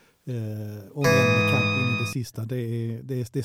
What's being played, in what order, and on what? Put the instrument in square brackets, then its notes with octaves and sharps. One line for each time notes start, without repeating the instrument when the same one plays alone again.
[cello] G#2 [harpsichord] E3 [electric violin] D#6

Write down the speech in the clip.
eh, om än med kamp in i det sista det är, det är, det är